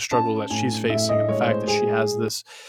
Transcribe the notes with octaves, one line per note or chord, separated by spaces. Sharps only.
C#4 A5
A2 G#5
A2 E5
D#5
G#3 C#5
C5
G#3 G#4